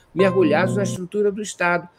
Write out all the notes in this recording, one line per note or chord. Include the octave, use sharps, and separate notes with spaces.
B2 C5
F#3 A3
B2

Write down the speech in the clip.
mergulhados na estrutura do Estado.